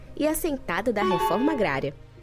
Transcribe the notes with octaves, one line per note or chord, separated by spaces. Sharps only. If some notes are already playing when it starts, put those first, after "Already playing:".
F#4
A5
G#4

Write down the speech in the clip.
e assentada da Reforma Agrária.